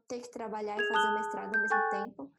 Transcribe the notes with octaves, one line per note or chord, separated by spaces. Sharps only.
G#4 G#6 F7
A5 D#6 F#6 G7
G6
A4 G5 G#5 C#6 F#6 A6